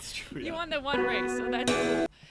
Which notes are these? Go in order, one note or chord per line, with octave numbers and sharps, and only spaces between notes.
B3 F#4 B4
E2